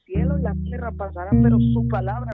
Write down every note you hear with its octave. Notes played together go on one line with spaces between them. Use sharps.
D#2 D#3 F#3
C#2 B2 A#3